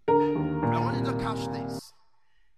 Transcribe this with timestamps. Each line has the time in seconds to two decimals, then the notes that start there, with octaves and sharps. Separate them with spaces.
0.08 D3 A#4
0.35 D#2
0.63 A#2
0.90 C2